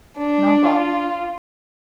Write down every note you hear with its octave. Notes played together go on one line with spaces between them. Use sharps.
D4
F4